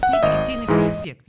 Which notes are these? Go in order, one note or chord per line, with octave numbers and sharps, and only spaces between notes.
F#5
E5
G#1 D#5
G#2 E3 G#3